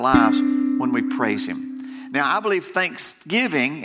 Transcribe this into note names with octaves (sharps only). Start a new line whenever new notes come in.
C4 D4